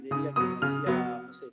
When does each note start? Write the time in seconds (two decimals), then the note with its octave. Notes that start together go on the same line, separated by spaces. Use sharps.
0.11 C#3 D#6
0.36 F#3 B3 D#6
0.62 C#3 F6
0.86 F#3 B3